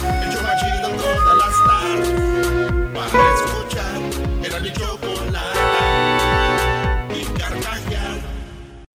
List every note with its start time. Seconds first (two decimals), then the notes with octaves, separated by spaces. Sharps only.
0.03 F#5
1.03 C#5
1.17 D#6
1.49 D#6
1.80 F4
3.14 B4 C#5
5.54 G4 A4 B4 C#5 F#5 A5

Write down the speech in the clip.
el chomachido todas las tardes. Para escuchar era mi chocolata y carcajear.